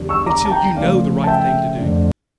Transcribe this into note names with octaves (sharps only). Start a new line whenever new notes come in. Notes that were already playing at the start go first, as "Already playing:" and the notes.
Already playing: E2 D3 G3
C#6 E6
A#5 D6
A5
G5 A#5
C#3 F3 A3 C#4 D5 F5
A5
E5 G5
F2 D3 A3 D4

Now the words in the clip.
until you know the right thing to do.